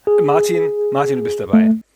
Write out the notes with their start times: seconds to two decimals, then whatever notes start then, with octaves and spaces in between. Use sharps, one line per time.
0.07 G#4
1.53 A3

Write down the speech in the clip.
Martin, Martin, du bist dabei.